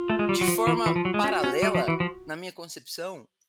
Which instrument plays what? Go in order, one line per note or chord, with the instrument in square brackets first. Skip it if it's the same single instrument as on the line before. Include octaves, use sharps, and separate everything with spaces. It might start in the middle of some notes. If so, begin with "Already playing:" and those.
Already playing: [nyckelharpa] F4
[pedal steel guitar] A3
G#3
G3
F#3
F3
E3
E3
F3
F#3
G#3
[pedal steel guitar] C#4 [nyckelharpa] F#4
[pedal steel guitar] C#4
G3
F3
E3
F3